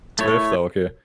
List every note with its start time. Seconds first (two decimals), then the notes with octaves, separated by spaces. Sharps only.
0.19 A3 E4 C#5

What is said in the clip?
Zwölfter, okay.